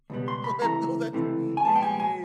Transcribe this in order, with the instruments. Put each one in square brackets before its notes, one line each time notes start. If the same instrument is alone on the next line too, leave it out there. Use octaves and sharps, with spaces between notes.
[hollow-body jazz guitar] C#2 B2 G3 B3
C6
B5
C#2 C3 E3 A3 A#5
C#2 C3 E3 A3
G#5
C2 A#2 F3 G#3 B3 A5
G5
G#5
G#5